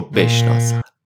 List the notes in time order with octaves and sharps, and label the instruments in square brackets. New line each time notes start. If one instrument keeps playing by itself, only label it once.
[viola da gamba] A#2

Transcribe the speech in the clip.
بشناسن.